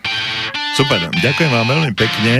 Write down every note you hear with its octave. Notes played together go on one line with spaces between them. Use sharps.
A2 G5
D4
G5 A5
D3 F3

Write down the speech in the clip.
Super, ďakujem vám veľmi pekne.